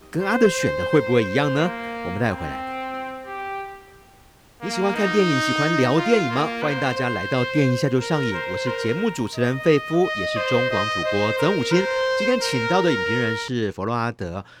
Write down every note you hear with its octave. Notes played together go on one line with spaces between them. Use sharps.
C5
C5
C5
C5
A#3
C4
G4
A#3
D#4
F4
A#3
C5
C5
A#4
C5
A#4
D#5
D#5
C5
D#5
C5
A#4
C5
A#4
A#4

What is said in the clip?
跟阿德选的会不会一样呢？我们待会回来。你喜欢看电影，喜欢聊电影吗？欢迎大家来到电影下就上瘾。我是节目主持人费夫，也是中广主播曾武清。今天请到的影评人是佛洛阿德。